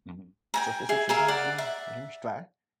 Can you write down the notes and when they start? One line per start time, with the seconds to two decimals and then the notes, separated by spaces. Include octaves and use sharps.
0.54 G5 G#5 A#5
0.89 G#4 E5
1.09 G#4 A#4 E5 F5
1.28 D5 F#5
1.58 E5